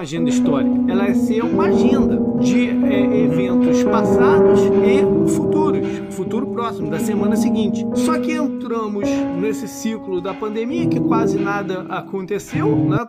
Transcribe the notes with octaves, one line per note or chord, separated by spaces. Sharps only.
B3
B3
C#4
B3
B3
A#3
B3
E3
G3
G#3
A#3
B3
B3
B3
C#4
B3
B3
B3
B3
B3
G#3
G3
G#3
G3
G#3
G3
G#3
G3
G#3
G3
G#3
G3
D#3
E3
G3
G#3
G#3
A#3
G#3
A#3
B3
C#4
B3
E3
D#3
E3
G3
E3
D#3
C#3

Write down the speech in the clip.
agenda histórica, ela ia ser uma agenda de é, uhum. eventos passados e futuros, futuro próximo, da semana seguinte. Só que entramos nesse ciclo da pandemia que quase nada aconteceu, né,